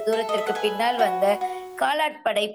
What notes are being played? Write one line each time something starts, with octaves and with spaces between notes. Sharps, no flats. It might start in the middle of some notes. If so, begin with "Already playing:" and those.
Already playing: E5
A4
D#5
E5
F#5
B4 G#5
F#4
F#4